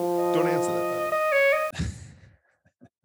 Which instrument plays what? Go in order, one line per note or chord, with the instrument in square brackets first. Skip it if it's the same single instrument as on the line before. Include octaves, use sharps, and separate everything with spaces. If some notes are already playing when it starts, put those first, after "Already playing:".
Already playing: [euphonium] F3
[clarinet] D#5
D#5
C#5
D#5